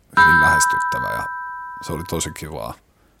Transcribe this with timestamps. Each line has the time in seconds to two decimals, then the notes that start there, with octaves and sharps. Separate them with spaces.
0.17 B5 E6 G6